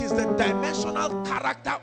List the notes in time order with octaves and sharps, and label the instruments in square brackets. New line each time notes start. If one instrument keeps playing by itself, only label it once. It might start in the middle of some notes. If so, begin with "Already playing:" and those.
Already playing: [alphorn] C#4
[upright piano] A3
G#3
[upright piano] G3 [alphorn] B3
[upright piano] G#3
G3